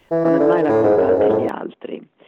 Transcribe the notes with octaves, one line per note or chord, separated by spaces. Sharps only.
E3
E3
D3
A2
G#2
F#2
F#2
G#2
A2